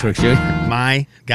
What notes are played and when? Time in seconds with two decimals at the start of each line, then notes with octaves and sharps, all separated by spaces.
0.18 A1 D#2 D#3 F3 G3 F4 A#4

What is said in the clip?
Truex Jr. My guy.